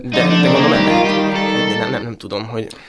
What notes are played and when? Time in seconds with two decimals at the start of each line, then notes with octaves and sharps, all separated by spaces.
0.13 D3 F3 D#4
0.30 D4
0.44 C3 D#3 C4
0.55 C4
0.60 A#3
0.74 D#3 G3 G4
0.90 F4
1.05 G4
1.36 A4